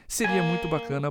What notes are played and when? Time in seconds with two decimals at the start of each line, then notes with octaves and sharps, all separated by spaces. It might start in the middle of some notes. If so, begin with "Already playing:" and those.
0.24 A#3 G#5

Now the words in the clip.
seria muito bacana